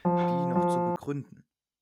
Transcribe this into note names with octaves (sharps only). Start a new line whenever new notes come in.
F3
F3